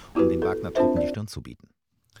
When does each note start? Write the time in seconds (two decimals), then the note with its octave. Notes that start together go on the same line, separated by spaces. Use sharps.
0.15 B3 E4 F#4 G4 B4
0.42 A4
0.75 C4 D4 F4 A#4 C5 E5
0.96 D5